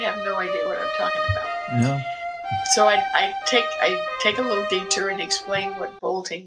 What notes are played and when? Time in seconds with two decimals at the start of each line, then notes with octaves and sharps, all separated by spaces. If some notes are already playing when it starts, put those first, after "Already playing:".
Already playing: D#5
0.46 D5
0.78 D#5
1.45 F5
2.45 G5
3.10 G5
3.44 D#5
3.77 D#5
4.10 C5
4.43 D#5
4.76 G4
5.43 G4